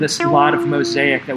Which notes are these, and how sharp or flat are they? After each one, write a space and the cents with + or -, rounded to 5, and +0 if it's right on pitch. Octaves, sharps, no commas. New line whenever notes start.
F4 -35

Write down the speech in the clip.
this lot of mosaic that